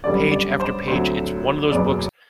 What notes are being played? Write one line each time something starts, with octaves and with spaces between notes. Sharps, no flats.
F#2 D3 G3 B3 D5
D5
C5
D2 D3 F#3 C4 C5
F#1 E2 B2 F#3 B3 D5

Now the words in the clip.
Page after page, it's one of those books